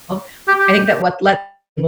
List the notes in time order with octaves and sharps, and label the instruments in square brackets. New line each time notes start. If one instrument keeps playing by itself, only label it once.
[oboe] G4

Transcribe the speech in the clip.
I think that what let